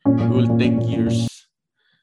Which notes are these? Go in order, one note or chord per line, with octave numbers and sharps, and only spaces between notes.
A#2 C#4
A#2
A#2
A#2
A#2
A#2
A#2
A#2